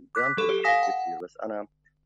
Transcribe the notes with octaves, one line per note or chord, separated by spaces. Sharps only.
D6 F#6 B6
F#3 A4
G4
F5 G#5 D#6 A#6 B6 E7
F#5